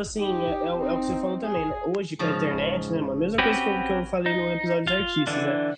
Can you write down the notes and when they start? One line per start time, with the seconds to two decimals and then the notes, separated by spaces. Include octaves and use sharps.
0.16 D#4 G4
0.76 C4 D#4
1.42 G#4
2.19 G#2 C#3 F3
3.38 C4 C#4 F#4 G4 B4
4.26 D#4
4.87 F4 F5
5.27 D3 E3 D4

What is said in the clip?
assim, é, é o, é o que você falou também, né, hoje com a internet, né, mano, mesma coisa que eu, que eu falei no episódio dos artistas, né,